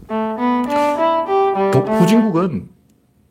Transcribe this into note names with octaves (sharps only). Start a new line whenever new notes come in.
A3
B3
D4
E4
G4
G3
A3